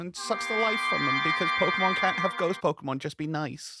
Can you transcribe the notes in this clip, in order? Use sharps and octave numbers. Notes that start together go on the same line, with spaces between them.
A#3 B3 G4 G5 C6 D6